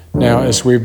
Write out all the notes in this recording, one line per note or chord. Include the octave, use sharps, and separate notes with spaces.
D2 D3 F#3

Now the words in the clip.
Now, as we've